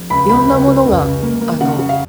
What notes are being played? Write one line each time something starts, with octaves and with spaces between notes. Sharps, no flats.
C#2 B5
C#2 B5
C#2
C#3
C#2
C#3
A#3
A#3
C#3 F#5
C#3
F5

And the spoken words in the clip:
いろんなものがあの